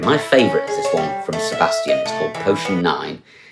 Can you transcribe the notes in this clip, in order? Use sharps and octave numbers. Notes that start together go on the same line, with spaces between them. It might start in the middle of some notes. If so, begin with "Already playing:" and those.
A3
E4
C#4
G#4
C#5
G3
A3
E5
D#5
A3
E3
B3